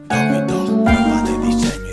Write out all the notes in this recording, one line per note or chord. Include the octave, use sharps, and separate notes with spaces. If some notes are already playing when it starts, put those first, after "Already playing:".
A3 F#5 G#5
C#4
F#4
A3
A#3 F5 G5
D#4
F#4
A#3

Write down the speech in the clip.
Doggy Dog Ropa de diseño